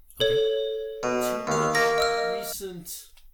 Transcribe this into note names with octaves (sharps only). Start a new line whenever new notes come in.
A4 C#5
B2
D#2 F5
A#3 A#6
D#5 E6 F6